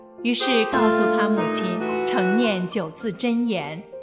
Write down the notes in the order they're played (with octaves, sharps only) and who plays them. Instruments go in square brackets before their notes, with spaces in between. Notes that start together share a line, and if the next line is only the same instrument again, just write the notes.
[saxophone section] G4 G#4 C5
[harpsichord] A3 [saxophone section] F4
[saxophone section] A#2 D#4
E3 F#4